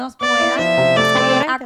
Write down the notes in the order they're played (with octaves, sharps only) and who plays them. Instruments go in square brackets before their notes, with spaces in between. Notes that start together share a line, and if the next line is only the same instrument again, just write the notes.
[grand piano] B3 [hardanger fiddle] D5
[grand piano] E4
[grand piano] F3 [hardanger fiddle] E5
[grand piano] C3
[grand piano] A3 [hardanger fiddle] D5
[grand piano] C4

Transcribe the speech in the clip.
nos puedan ¿A qué eh, hora este evento?